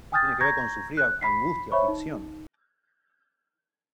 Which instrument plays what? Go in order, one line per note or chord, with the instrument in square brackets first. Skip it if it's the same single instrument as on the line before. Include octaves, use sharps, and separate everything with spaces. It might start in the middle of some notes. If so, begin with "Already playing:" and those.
[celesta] G5 G#5 D#6 F6 G6 A6
A#5 C#6 G6 G#6 A#6
F#6
B5 B6 C7
C5 C#5 E5 B5 C#6
D#4